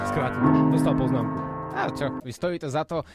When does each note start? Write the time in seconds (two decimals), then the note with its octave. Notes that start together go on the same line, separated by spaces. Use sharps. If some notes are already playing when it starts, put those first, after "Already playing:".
Already playing: G1 G2
0.41 C3 D#3 A3